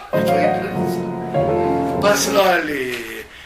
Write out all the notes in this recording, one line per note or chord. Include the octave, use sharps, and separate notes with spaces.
A1 A2 F#3 C5 D#5
C#5 F5
D#5 F#5
F#1 F#2 F3 A3
F1 F2 C3 D#3 C#5 F5
F4 A4
C#4 F4
C#4
F#1 F#2 C#3 C4
C#4
C#4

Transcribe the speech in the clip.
в твоих границах. Послали